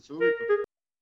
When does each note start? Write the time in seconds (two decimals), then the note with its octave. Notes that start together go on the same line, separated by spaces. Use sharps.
0.21 A#4
0.49 G#4